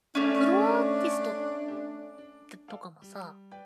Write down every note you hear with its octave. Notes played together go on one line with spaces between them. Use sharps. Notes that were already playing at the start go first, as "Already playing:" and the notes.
A3 C#4 D4